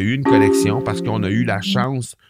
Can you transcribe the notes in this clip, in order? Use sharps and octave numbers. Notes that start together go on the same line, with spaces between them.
C#4 F4 G4
F3
G3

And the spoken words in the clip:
eu une connexion, parce qu'on a eu la chance